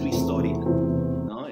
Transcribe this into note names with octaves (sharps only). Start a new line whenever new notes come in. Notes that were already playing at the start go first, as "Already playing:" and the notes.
Already playing: E2 C3 E3 A3 C4
E2 C3 E3 A3 C4
E2 C3 E3 A3 C4